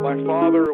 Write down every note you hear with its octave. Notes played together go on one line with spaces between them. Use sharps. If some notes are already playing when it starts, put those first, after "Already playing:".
Already playing: D#3 G#3
C#4
G#4
E4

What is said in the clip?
my father